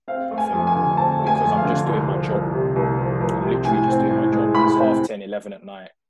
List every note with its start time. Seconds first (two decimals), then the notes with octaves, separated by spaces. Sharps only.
0.08 C4 F5
0.31 A3
0.38 G#5
0.52 F2
0.67 G#5
0.75 D3
0.97 C4 A5
1.19 A3
1.27 G#5
1.42 F2
1.57 F5
1.65 D3
1.87 C2
2.09 F3
2.32 C2
2.53 C3
2.76 C2
2.99 F3
3.21 C2
3.42 C3
3.65 A2 G#5
3.88 C4
4.11 A2
4.32 G#3
4.55 A2 B5
4.76 C4